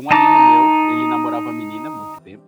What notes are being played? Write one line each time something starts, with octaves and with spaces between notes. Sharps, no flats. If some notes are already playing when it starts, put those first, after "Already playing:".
D#4 A5 A#5 D6